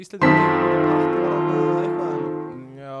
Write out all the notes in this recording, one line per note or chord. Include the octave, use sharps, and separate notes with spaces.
F#2 D#3 C4 F4 A4 A5 C6 B6